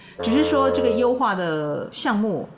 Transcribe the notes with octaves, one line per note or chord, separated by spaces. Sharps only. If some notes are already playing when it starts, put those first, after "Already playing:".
F2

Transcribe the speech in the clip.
只是说这个优化的项目。